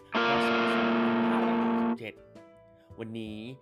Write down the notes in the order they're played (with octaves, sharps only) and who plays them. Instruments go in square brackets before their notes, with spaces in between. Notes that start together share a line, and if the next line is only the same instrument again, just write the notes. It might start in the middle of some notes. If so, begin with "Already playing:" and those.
[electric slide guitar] A3 A#3 F4 A#4